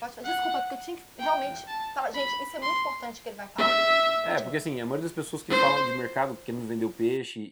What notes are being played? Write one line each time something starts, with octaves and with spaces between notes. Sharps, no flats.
F#5
G5
A5
B5
C6
E5
C5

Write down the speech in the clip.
Pode falar. Desculpa, porque eu tinha que realmente falar. Gente, isso é muito importante que ele vai falar. É, porque assim, a maioria das pessoas que falam de mercado querendo vender o peixe